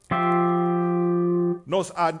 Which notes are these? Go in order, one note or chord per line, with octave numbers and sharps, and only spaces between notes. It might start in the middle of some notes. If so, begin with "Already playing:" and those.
F3 F4 G4 E5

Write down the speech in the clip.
Nos,